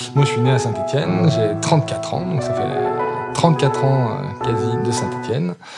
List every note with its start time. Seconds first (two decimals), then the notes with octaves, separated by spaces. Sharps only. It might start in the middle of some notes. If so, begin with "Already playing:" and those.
Already playing: B2
0.16 A4 A5
0.45 G#4 G#5
0.73 E5
1.02 A2 E3
1.30 E5
1.86 E5
2.15 B2
2.38 D5
2.43 E5
2.57 F#4 F#5
2.71 G#4 G#5
2.85 A4 A5
2.99 B4 B5
3.28 B2
3.56 G#4 G#5
3.65 A4 A5
3.75 B4 B5
4.41 B2 A4 A5
4.92 A5
4.97 B4 B5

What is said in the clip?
Moi, je suis né à Saint-Étienne, j'ai 34 ans, donc ça fait 34 ans quasi de Saint-Étienne.